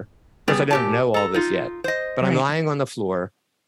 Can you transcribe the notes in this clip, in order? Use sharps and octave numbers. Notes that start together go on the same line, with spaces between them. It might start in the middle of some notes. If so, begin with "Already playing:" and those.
C#3 G3 B3 G#4
A#2 G4 A5
A4 A#5
D#4 F4
C5 D#5